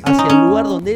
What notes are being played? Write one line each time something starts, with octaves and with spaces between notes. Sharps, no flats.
C#4
D#4
C#4